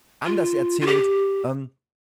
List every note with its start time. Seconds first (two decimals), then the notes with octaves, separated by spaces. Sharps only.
0.25 F4
0.81 F4
0.87 G4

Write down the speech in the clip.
anders erzählt. Ähm,